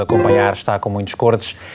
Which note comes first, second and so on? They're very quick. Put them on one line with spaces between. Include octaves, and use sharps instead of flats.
F4 G4 C5 D5 B4